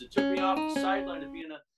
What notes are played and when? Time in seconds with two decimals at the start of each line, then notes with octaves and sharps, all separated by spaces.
0.18 C#4
0.37 C#4
0.57 D#4
0.76 C#4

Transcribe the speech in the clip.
It took me off the sideline of being a